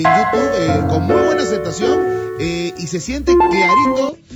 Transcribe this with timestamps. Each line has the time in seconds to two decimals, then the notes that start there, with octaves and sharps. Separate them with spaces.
0.04 E5 F#5 C6 G#6 B6 C7
0.33 A4 C#5
0.67 F#1 F5
1.08 F4 F#4 A4 D5
1.81 F#4 A4
3.27 F4
3.40 A5
3.53 C7
3.69 C6
3.85 C4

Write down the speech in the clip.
en YouTube, eh, con muy buena aceptación. eh, y se siente clarito